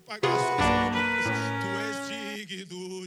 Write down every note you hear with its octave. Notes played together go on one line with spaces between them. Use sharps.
C3 F4 F#4 G#4 B4 C#6
B1 G2 A#3 D4
A#4 B4
A2 C#4